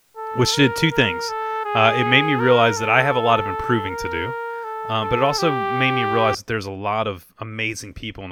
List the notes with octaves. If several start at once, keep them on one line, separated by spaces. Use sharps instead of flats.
A4
A#4
A#4
A4
G#4
A#4
A4
A#4
A4
A4
G4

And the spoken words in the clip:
which did two things. Uh, it made me realize that I have a lot of improving to do. Um, but it also made me realize that there's a lot of amazing people in